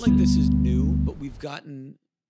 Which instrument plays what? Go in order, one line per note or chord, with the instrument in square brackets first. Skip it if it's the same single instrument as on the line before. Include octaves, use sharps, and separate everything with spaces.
[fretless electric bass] D2 G3 B3